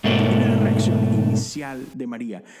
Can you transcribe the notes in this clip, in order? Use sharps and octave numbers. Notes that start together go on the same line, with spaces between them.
G#2 B2 A3 A#3